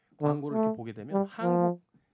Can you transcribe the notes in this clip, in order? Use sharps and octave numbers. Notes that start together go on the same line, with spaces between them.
D3
A3
G3
F3